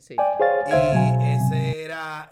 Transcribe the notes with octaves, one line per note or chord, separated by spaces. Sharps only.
D5 G5 G#5
G#4 C5 C#5 F5 A6
C2 D3 C5 E5 F5 G#6
B2 F#3 G#5
G#2 C3